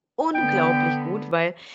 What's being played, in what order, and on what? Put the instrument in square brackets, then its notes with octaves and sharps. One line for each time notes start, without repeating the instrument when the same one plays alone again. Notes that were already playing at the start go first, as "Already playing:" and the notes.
[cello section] D3 B3 [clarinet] G5